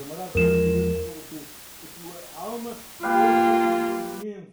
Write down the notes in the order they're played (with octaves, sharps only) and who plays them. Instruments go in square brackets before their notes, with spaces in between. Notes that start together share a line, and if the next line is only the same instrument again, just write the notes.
[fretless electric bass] E2 F3 G#3 [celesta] A#4 E7
[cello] A#3 F4 [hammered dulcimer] G4 B4 F5